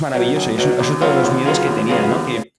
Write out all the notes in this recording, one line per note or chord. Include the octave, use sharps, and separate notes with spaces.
B2 F#3
B1
B2 F#3
D#2
C#3 F#3 B3 F4
D#2
C#3 F#3 B3 F4
D#2
C#3 F#3 B3 F4
D#2